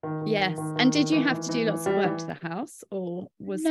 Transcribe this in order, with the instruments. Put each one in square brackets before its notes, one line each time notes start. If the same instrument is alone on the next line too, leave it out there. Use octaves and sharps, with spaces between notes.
[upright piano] D#3
D#3
D#3
D#3
D#3
D#3
E3
E3
E3
E3
G3
E3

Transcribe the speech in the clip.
Yes. And did you have to do lots of work to the house or was no,